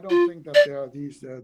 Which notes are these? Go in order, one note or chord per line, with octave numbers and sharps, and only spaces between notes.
F4
D5